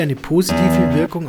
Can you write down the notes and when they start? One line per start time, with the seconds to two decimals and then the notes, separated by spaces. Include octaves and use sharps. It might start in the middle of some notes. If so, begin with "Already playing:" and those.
0.49 E2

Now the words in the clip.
eine positive Wirkung